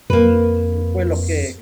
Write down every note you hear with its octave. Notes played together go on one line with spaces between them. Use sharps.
F2 A#3 B4